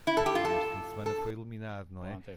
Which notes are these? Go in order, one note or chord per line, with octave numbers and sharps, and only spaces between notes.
E4
A4
G4
F4
A4
A4